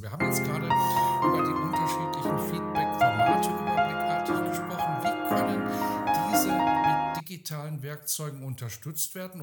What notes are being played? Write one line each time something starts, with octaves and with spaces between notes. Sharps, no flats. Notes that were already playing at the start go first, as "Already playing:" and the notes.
F2 C3 G#3 F4 C7
A#5
A#5
F2 D#3 C4 F4 C6
D#6
C6
A#5
F2 D#3 G#3 D#4
G#5
F5
F5
F2 F3 G#3 G#5
G#5
F5
G#1 G#2 F3
G#5
F5
A#1 G#2 G#3 C4 D#4
A#5
G#5
D#2 D#3 C4 D#4 F5
G#5
A#5
G#5
A#5
G#5